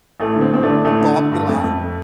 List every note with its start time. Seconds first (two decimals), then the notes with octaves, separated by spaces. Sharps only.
0.20 A1 A3
0.36 D3
0.41 C4
0.53 A1 C4
0.63 D3 A3 D4
0.85 A1 A3
1.01 D3
1.16 D3
1.32 G2
1.49 F2
1.64 F2